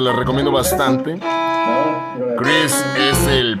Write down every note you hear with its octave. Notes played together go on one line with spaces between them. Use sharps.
A#5
C#2
F4
D2
F#4
C4
E4 G#5
F4 B4 D#5
C#4
D5 F#5
B1 F3 F#6